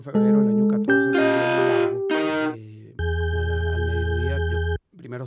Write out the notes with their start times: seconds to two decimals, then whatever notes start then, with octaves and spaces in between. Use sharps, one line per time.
0.15 G#3 A4
0.88 C#4 G4 G6
1.15 F4 D#5
1.58 G4
2.11 D#4 A#4
2.99 E2 G#4 G6